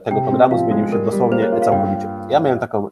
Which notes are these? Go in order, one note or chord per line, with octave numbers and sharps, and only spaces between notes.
C3 G5
C4
F3 F5
G#3
G3 A#4
G3
A#3 C5
C#5
F4
F5
G2 G5